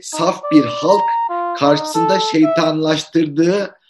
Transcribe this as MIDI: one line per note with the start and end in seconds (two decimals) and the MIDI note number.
0.13 0.33 63
0.44 0.84 74
0.88 1.29 82
1.29 1.55 65
1.64 1.90 63
1.94 2.32 69
2.43 2.71 76